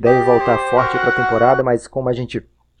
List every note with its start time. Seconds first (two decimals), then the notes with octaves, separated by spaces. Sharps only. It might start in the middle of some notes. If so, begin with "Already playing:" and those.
0.05 G4 D#5
0.18 D5
0.30 D5
0.40 C5
0.76 F#4 A#4
0.94 F#5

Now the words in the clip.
deve voltar forte para a temporada, mas como a gente